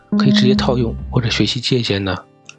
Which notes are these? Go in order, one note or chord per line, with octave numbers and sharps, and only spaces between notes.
G#3
C2
C2